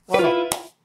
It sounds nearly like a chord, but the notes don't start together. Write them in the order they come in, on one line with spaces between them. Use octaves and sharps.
B4 F4 E4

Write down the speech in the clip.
Voilà.